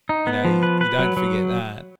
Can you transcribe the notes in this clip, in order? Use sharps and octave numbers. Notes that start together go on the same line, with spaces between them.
D#4
B3
F3
B4
B4
F#3
F#3